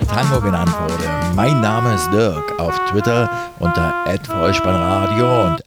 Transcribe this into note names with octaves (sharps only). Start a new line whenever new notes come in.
G#3
A#3
A3
A#3
A3
A#3
A3
G#3
A3
D4
E4
F4
F#4
G#4
F#4
F4
F4
E4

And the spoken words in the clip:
Tango genannt wurde. Mein Name ist Dirk, auf Twitter unter @vollspannradio und